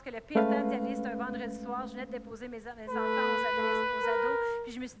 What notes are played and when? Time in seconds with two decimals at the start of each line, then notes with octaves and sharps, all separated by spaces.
0.35 G#3 A3 C#4 B4 F5
2.89 A3 B4
3.51 A3
3.98 A#4